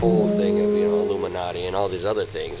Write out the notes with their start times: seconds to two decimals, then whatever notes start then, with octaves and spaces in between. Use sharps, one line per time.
0.03 F3
0.10 F#3
0.18 G#3